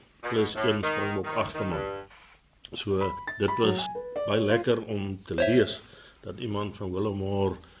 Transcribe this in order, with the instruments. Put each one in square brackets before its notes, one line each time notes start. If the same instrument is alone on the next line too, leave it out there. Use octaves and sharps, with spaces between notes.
[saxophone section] B2
A2
D#3
D#3
D#3
G2
[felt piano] B5
A6
B5
F#3
G#5
B4
D5
C#5
F4
[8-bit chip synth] C5 C#5 E5